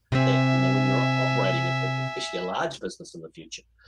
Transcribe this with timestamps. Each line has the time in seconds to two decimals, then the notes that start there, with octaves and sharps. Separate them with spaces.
0.12 C3 C4 E5 G#5